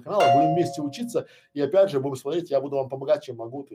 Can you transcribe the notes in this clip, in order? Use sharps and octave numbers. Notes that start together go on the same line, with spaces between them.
C#5 F5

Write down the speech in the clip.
канале. Будем вместе учиться и опять же будем смотреть, я буду вам помогать, чем могу, то